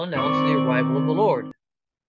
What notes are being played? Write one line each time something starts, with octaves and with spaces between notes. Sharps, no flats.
D#3 C4 D5 C#6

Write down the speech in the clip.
announce the arrival of the Lord.